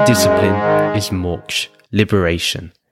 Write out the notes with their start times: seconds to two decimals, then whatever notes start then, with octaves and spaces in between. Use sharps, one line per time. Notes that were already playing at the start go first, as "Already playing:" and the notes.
Already playing: G#3
0.09 F#2
0.37 G#2
0.63 D#3